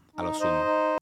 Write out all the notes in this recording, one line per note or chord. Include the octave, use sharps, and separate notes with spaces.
D#4
D#4 C5 D#5
D#4